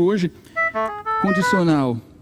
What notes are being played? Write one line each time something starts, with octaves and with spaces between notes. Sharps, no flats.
E5
A3
G#4
A4
D#5
B4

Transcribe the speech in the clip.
hoje condicional.